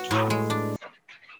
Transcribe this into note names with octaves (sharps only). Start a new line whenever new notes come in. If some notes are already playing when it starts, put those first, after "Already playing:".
Already playing: F#4
A2
G#3
D4